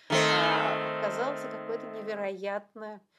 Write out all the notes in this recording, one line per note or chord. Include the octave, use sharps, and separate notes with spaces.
D#3 A3 C4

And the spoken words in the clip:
а, оказался какой-то невероятно